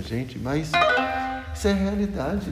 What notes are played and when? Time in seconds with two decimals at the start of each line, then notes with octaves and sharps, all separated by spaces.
0.74 F4
0.81 D#5
0.89 B4
0.97 C4